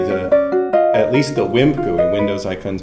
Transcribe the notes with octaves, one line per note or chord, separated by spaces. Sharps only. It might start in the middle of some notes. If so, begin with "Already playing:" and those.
Already playing: F#4 C#5
C#4
C#4 D5
F#4
F4 D#5
A#4
A#4
F4
F4
F4
B4 D#5
B4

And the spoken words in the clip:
the at least the WIMP GUI, Windows Icons